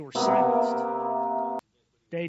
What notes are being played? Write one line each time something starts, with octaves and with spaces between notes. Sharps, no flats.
C3 A#3 B3 E5